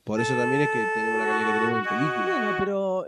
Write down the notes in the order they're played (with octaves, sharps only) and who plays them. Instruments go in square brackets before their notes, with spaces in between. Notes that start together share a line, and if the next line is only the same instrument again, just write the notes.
[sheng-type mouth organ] A4
[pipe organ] F#4
[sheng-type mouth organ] G#4 D#5